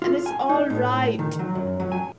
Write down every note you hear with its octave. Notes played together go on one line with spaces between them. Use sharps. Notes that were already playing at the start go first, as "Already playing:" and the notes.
F4
G#5
D#4
A2
D#3
F#3
F#2
F#3
G#5